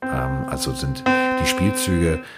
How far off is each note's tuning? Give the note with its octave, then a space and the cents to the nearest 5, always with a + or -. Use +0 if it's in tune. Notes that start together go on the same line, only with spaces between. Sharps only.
C4 -10
C4 -30